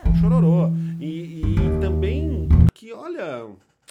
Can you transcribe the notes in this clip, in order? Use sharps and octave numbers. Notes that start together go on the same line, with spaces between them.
E3
G2
D#2
E2 A#2